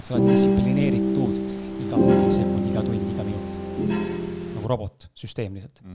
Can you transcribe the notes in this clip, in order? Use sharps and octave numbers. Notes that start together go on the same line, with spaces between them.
C2 C3 G3
F2 C3 G3 C4
C3 F3 G#3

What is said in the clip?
et sa oled distsiplineeritud iga mm -hmm. fucking sekund, iga tund, iga minut. nagu robot, süsteem lihtsalt mm.